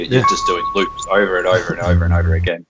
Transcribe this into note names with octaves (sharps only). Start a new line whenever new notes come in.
C#6
F2